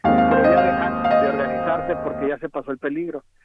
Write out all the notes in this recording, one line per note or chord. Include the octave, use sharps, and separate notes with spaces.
D#2 D#3 G#3 C4 F5
F5
C5
D#5
F5
F5
D#5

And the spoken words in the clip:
pero ya dejan de organizarse porque ya se pasó el peligro.